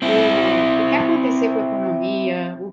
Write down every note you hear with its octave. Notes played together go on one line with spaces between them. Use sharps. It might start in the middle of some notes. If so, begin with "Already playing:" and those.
C4 E4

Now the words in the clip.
o, o que acontecer com a economia, o